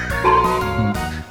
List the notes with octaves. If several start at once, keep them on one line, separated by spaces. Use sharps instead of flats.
F#4 A4 A5 A#5 C6